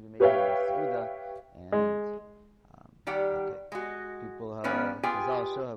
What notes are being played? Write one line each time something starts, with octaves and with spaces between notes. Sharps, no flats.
G4 B4 C#5 E5 F5 G5
G#3
D#3 G3 G4 F#5
G#3 F#4
D#3 F3 B3 C#4 D4 B4
B3 F4 G4 G#4 G5 G#5